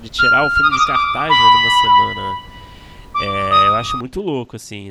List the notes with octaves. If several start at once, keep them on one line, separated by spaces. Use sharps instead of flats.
F6
F6
D#6
D6
D#6
D6
B5
D6
D#6